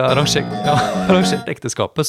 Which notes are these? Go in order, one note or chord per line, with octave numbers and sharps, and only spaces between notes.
A#1 A#3
A#1
A#1
G#2
A#1 B3
G#2
F#2
F#2
F#2 A#3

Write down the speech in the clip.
arrangert, arrangerte ekteskapet